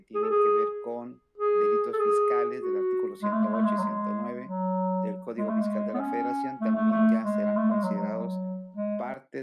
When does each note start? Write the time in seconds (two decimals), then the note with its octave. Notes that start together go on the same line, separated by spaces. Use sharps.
0.15 G#4
0.23 A4
0.30 G#4
1.38 G#4
1.93 A4
1.99 G#4
2.61 F#4
3.22 G#3
3.33 A3
3.43 G#3
3.54 A3
3.64 G#3
3.79 F#3
3.84 G#3
4.46 F#3
5.38 G#3
5.49 A3
5.60 G#3
5.94 B3
6.00 C#4
6.61 A3
6.76 A3
6.91 A3
7.22 G#3
7.57 A3
7.70 G#3
7.84 F#3
7.99 G#3
8.14 F#3
8.76 G#3